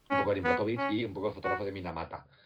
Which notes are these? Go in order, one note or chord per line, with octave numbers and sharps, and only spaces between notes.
C#4
B3
C#4
F#4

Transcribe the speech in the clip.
Un poco de Implokovic y un poco el fotógrafo de Minamata.